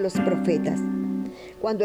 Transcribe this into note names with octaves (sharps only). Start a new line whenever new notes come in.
G3 C4 D4 F5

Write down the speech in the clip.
los profetas. Cuando